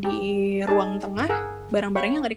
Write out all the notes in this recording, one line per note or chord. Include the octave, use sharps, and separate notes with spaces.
G4
D#4 G#4 D5 A5
G#4 A#4 F#5 E6
C#5 F5 G5 B5 C#6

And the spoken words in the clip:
di ruang tengah barang-barangnya nggak